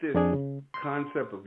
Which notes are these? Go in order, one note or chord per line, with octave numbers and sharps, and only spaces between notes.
F2 D4 G#4
C#3
C6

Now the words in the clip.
this concept of